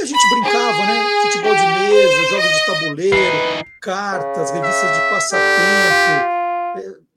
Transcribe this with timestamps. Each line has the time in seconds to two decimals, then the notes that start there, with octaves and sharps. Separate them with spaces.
0.14 B5
0.45 G#4
1.45 G4
1.93 C5
2.40 D#5
3.12 E3 D#4 B4 C7
4.12 C#3
4.63 E5
5.33 D3 G4
5.90 F4